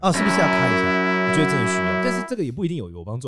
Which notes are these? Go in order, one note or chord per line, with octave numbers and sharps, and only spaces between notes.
F#2 E4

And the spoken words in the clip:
哦，是不是要开一下？我觉得真的需要，但是这个也不一定有有帮助。